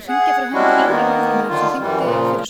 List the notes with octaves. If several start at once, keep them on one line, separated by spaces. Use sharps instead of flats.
G#4 F#5
G3 G#3 C#4 D4 E4 F#4
D#3 A#3 B3
D3 D#3 F4
F#2 E3 G3
A#2 C#3 F3